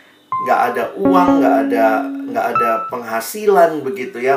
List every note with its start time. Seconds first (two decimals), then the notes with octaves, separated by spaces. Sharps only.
0.32 C6
1.05 C#4
1.28 C#4
2.55 E6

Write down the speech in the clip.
Nggak ada uang, nggak ada nggak ada penghasilan begitu ya.